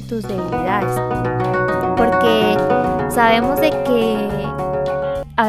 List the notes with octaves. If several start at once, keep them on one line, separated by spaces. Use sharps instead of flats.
B2
D#4
B3
B2
B2
D#4
B3
B2
F#3
F#4
D#4
F#3
F#3
F#4
D#4
F#3
C#3
B3
F#3
C#3
C#3
B3
F#3
C#3
C#3
C#4
F#3
C#3
C#3
C#4
F#3
C#3
F#4
C#4